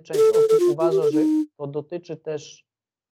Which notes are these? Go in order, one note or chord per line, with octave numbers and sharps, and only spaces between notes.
G4
A4
A4
A4
F4
F4
G4
A4
D#4